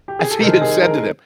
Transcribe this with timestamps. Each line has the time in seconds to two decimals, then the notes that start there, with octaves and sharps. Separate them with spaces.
0.08 G4
0.19 G#4
0.31 A4
0.40 C3 D#3 G#3 A#4
0.62 G#4
0.82 A#4